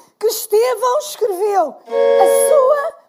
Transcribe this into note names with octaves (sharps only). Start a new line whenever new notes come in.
A#3 C#5